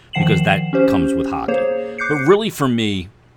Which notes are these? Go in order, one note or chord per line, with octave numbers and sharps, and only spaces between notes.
D#3 F3 F#5 C7 E7 F#7
C#4 G4 C5
A#3 G#4 C5 C#5
D6 F#6 G6 C7 C#7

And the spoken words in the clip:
because that comes with hockey. But really, for me,